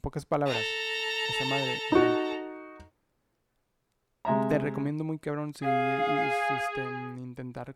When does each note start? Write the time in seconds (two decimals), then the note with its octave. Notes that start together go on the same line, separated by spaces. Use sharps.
0.46 A4 A#5
1.92 D#4 F#4
4.25 C3 G#3 E5 A#5
5.63 G#4 F5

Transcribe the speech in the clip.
pocas palabras, esa madre, o sea, te recomiendo muy cabrón seguir, este, intentar